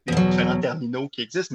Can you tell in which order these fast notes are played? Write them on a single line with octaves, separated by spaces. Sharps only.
E2 B2 F#3